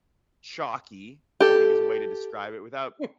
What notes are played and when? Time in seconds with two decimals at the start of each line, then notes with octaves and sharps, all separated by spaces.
1.40 G4 A4